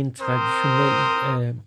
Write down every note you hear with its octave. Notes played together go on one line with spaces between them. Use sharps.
C4 A#4 C5 D#6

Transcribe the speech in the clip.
en traditionel øh,